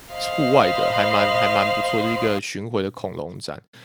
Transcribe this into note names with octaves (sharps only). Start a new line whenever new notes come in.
C5 D#5 F5 B5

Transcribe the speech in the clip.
户外的，还蛮还蛮不错，就是一个巡回的恐龙展。